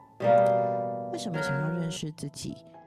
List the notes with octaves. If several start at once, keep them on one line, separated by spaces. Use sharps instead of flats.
B2 G3 A#3
F#3 A#4